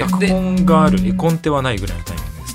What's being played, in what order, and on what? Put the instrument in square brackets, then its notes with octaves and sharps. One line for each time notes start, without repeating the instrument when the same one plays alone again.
[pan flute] F#3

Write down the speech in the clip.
脚で本がある絵コンテはないぐらいのタイミングです。